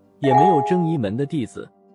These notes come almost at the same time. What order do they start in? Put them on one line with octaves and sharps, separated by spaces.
E5 G#4 G#5 F#5 D6